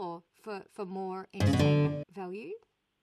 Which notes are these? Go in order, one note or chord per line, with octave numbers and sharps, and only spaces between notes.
G#2
C#3
B2
D3